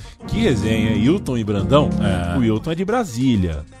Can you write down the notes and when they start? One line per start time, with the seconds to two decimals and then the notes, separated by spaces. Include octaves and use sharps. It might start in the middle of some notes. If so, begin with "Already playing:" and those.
0.22 D#2 G#2 C3 F#3 A#3
1.53 C#2 D3 F3